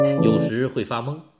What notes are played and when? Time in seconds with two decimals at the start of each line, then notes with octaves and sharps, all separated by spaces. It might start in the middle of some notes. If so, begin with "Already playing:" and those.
Already playing: C#3 D5
0.18 E3 A3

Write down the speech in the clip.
有时会发懵，